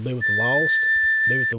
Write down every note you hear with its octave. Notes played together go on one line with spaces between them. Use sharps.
A6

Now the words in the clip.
be with the lost, be with the